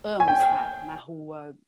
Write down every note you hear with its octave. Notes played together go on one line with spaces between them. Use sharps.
G#5
G5